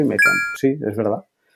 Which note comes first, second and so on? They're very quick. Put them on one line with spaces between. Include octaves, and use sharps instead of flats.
G#6 D7 F6